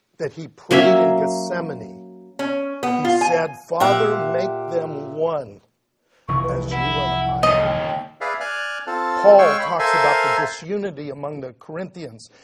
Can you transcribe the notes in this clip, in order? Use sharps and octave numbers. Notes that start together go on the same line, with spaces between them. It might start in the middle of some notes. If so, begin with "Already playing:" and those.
F#3 A#3 C#4 E5
C#4
B3
F4
G#5
A#2 G4 E5 F#5
F1 C2 E3 C#6
B4
E4 F#5
D#2 A#2 D#5
G5
G#4 B4 D5 E5 F5
D5 G#5 F6 F#6
C4 F4 A4 A5
G#3 C#5 F5 G5 C#6 E6
B5
A4 A#4 C5 E5 F5 G#5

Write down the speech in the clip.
that he prayed in Gethsemane, he said, Father, make them one as you and I are one. Paul talks about the disunity among the Corinthians.